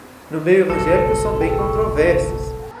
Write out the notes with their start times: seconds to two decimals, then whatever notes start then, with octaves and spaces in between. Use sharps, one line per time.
0.70 F#1 B1 F#3 A4 E6 A#6
1.38 G#4 G5
1.59 C#6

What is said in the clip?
no meio evangélico são bem controversas.